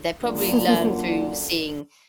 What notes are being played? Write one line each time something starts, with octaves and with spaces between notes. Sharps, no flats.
F#2 A#2 D3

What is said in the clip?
They probably learned through seeing